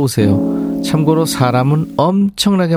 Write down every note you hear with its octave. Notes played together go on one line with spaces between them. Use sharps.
F3 G#3 A3 C#4 D#4